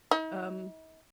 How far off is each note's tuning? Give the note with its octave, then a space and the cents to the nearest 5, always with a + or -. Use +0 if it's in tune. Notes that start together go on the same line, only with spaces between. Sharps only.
D#4 +45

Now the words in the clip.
Ähm,